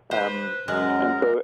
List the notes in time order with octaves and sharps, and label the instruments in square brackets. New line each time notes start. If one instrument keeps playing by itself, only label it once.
[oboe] B4 [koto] C5
[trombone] F#2 [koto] G#3 [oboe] A#4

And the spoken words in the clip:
Um, and so